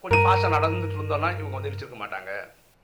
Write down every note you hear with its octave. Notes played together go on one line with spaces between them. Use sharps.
G2 A#4 D#7